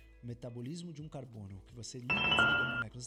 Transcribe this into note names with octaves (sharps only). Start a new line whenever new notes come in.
E7
G7
E7
F#7
F6